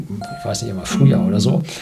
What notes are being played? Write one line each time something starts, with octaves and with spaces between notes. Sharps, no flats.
F5
F#3 A3